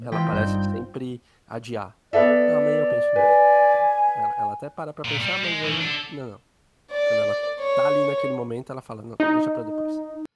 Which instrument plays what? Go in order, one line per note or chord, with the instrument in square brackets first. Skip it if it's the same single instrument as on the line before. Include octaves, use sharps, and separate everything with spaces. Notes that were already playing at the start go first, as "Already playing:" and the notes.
[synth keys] E3 B6 [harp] C4 F4 G5
[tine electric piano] G1 G2 [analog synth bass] G3 [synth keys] D#4 G6
[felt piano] B3 A4 E5 [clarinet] D5
[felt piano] B4 [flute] G#5
[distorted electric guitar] A#2
G3
G#3
E3 C#4
D4 A4
[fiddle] D5
C#5
[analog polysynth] D#4